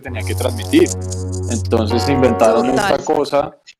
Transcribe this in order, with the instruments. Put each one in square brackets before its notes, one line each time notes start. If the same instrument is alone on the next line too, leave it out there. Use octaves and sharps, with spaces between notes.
[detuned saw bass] F#2
[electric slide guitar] C#4 F#4 A#4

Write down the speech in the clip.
tenía que transmitir. Entonces se inventaron esta cosa.